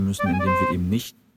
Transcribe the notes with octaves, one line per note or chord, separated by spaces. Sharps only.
D5
G5
G#5
D5
C5